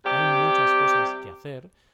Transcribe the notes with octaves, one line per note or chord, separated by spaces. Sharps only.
C3 G3 G4